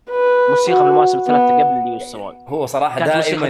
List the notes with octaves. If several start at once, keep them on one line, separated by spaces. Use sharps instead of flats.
B4
F#4
B3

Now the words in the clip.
الموسيقى في المواسم الثلاثة قبل اللي يوصلون هو صراحة دائما.